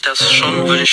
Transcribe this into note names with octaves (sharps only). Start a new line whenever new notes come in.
C3 A#4 C#5
F3 C4 G#4 C5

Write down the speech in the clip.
das schon, würde ich